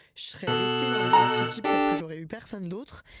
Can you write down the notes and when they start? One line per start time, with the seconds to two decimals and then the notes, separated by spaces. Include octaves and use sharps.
0.47 B2 A4 F#6
1.13 A#5
1.64 D4 G4 A4